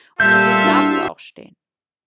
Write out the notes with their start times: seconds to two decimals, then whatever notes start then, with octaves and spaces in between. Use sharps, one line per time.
0.20 A#2 G3 F4 A4 E5 G6
0.64 D4 E4 F#4